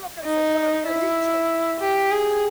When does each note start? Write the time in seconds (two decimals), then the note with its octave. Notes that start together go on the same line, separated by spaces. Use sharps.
0.25 D#4
0.86 E4
1.80 G4
2.11 G#4